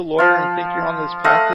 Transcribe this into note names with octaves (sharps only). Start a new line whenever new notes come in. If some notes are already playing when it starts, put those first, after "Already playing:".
F3 F4
A3 D#5 F5 F#5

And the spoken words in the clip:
lawyer and think you're on this path to